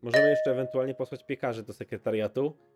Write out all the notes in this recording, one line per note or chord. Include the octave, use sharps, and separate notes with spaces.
D#5 A6